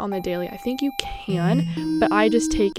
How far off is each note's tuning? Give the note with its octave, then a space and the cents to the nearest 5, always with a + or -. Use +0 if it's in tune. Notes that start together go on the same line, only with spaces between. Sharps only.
G5 +25
E3 +20
D#4 +20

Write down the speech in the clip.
on the daily. I think you can, but I just take